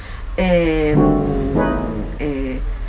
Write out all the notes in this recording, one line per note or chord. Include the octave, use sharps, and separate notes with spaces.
D3 D#3 G3 A3 C4 F#4
E3 A3 D#4 G#4 B4 C#5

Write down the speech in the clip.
E, mm, e-